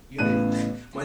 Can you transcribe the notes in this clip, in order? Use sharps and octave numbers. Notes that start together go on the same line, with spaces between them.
A1 A2 C#3 B3 F#6 D#7